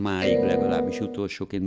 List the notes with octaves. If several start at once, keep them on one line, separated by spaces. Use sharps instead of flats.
C#2 A3 B3 A#4 C5 D5